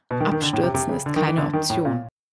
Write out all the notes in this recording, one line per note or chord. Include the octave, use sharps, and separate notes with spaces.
B2
D#3
D#3
D3
A2
C3
C3
C#3
D3
D#3
E3
D3
D#3
A2
A#2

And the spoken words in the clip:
Abstürzen ist keine Option.